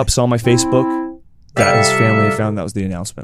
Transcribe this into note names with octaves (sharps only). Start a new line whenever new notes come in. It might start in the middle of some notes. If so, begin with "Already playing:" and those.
C4 E4
F2 C3 G3 A4 E5 F5 C#7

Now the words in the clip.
up, saw my Facebook that his family had found that was the announcement.